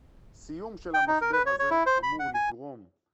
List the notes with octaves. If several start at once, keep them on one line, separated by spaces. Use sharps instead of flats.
G5
D#4
A#4
B4
C#5
C#5
E4
C5
B5
F#5
G#5